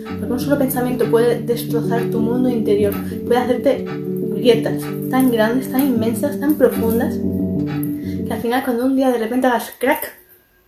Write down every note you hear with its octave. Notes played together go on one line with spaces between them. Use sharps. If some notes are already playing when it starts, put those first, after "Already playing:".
Already playing: A3
F#2
D4
D#3
D#3
D#3
A3
D3
A3
A3
D3
D3
F#3
F#3
G2
G2
A3
G2
F#2
F#2
A3
A3
A3
A3
F#3
D3
F#3
A3
D3
D3
D3
G3
D4
D4
D4
G3
D4
G3
A2
G3
G3
G3
G3
F#2
A#3
G3
F#2
F#2
D3
D3
D3
F#2
A3